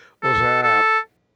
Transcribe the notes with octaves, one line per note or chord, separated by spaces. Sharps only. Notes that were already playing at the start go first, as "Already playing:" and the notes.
A4
A4